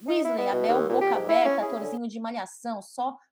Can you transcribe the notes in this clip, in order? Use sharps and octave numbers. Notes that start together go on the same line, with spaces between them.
D#4
E4
B3
B2
D#2
A#2
G4
G#2
E4
C#4
G#4
D3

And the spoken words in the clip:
Weasley, Abel, boca aberta, atorzinho de malhação, só